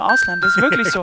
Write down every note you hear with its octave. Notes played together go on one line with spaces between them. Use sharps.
G6
F6